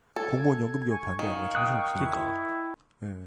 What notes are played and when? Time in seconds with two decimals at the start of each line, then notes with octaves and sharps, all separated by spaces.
0.16 A4 G#6
0.91 G#5 C#6
1.19 D#3 F5 C#6
1.55 G5 D#6 F#6
2.00 E4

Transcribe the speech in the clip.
공무원 연금 개혁 반대하느라 정신없어요. 그러니까. 예.